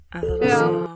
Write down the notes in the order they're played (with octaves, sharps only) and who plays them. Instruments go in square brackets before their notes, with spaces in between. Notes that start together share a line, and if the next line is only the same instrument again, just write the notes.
[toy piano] A4
[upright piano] C#3 [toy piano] A4
[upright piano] D#3
[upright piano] F3 [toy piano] A4